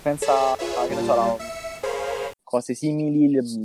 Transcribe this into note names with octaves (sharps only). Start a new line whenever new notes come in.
G#4 A4 C#5 A5 B5 E6
F4 G#4 B4 C#5 E5
A#2 G3 F4 A5
E5 E6 C#7
G#4 A#4 C5 C#5 F5 B5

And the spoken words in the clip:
pensa, che ne so, la- cose simili le-